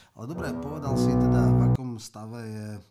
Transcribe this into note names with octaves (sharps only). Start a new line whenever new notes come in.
E2
B1